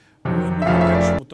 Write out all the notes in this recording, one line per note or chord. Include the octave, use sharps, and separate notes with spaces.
F2 C3 D#3 F#3
E5
F1 F2 C#3 F3 A3 F5
E5
D5